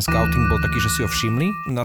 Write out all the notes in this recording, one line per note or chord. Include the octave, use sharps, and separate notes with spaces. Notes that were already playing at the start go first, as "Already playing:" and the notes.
D2 E3 D6 F#6 A#6 D#7